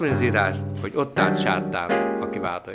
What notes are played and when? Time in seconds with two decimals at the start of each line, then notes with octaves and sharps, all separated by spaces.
0.09 G2 C#3
1.16 D#3 F#3 G3 C#4 D4
1.89 G#3 A#3 C#4 F4 G4 G#4